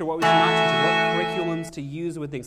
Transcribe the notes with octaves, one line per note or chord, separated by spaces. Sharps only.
E3 A3 F#4 A4 E5 G#5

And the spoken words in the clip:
or what we should not teach or what curriculums to use with things.